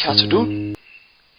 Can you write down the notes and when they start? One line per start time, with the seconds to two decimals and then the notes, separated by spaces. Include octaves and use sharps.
0.09 G#2
0.36 D#4